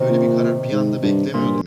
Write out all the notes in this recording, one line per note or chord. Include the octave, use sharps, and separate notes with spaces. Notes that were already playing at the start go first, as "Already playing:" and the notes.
Already playing: C3 D#3
A#2
G#2
G2
G2 A#2